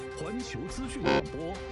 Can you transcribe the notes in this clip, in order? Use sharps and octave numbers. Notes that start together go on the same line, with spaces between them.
C#2 F4 G4 C5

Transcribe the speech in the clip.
环球资讯广播